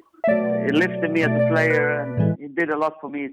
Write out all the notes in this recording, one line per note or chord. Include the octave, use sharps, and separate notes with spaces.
E5
B2 F#3 A3 D5
B2 A3 D5
D5
B4
A2 E3 G#3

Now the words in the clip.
it lifted me as a player and it did a lot for me.